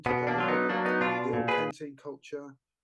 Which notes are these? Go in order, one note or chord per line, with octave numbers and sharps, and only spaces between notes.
B2 B3
A#3 D4
F#3 F4
B3 D#4
F#3 A#3 D4
B3 D#4
B2 D4 F4
A#2
G#4 B4